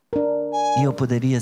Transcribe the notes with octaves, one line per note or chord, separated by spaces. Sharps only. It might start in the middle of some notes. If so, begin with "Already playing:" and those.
D4 A#4
G#5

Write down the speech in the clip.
E eu poderia